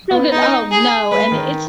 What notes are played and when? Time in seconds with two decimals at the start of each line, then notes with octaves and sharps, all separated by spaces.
0.11 B3
0.32 D#4
0.71 G#4
1.11 G#3 B4
1.32 D#3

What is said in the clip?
still good. Oh no, and it's